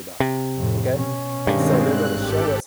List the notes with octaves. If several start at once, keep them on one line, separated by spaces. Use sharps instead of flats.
C3
F2 A2
B2 C#4
G2 D#3 G#3 C4
F#6
G#1 G4 A4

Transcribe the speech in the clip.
about it. Okay. And so they're going to show us